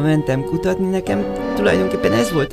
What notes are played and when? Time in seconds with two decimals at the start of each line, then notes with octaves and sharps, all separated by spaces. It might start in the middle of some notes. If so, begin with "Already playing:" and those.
Already playing: F#3 A#4
0.43 F#3
1.06 B3 D4 C#5
1.22 G3 B3
1.38 A#3 C#4 D5
1.54 B3 D4
1.70 D5
2.02 D5